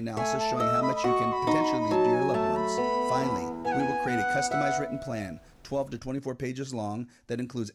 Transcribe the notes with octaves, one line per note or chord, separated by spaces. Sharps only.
A3 G#5
A5
D#6
D#5 E6
B5
B5
F#4 C#6
B5
D#4
C#6
B5
B5
F#3 A5
G#5
A3 A5
B5
B3
E2
B3 G#5
F#5
G#5
B3 F#5
E5 F#5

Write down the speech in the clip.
analysis showing how much you can potentially leave to your loved ones. Finally, we will create a customized written plan, 12 to 24 pages long, that includes